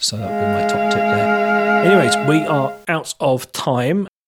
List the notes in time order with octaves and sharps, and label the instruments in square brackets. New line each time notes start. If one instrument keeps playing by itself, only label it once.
[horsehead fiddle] G#3 F5